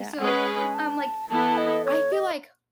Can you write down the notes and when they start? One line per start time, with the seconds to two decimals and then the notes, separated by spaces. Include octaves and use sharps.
0.19 G#3 C#4 G#4 B4 F#5
0.47 G#5
0.74 A5
1.29 E3 B3 E4 A4 A5
1.57 D#5
1.85 C#5
2.12 D#5